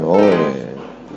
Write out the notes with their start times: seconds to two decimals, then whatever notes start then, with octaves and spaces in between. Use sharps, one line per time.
0.14 A4
0.18 D#4
0.23 G4
0.27 B3
0.32 G#3